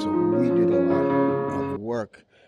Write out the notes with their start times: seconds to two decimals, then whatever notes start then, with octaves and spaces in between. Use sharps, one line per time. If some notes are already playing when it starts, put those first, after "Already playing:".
Already playing: G#3 D#4
0.13 F3
0.32 C#4
0.51 F3
0.71 C#4
0.90 C#3
1.10 C#3
1.28 C#3
1.48 C#3